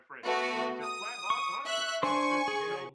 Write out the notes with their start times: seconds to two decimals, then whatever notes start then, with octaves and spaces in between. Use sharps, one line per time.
0.24 A3 B3 F#4
0.83 D#6
1.30 C#6
1.65 E5 F#6
2.03 D4 C5 G#5 C#6
2.48 G#4